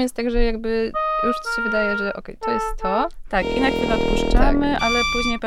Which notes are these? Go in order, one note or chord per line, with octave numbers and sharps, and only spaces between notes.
D#5
A#4
A4
A4
E1 A1 A#4
D6